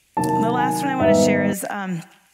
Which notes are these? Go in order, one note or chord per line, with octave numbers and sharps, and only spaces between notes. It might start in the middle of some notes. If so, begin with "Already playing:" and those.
C3 D#3 F#3 A#3 A5
G#5
G#2 D#3 G3 B3 E5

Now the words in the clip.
The last one I want to share is um,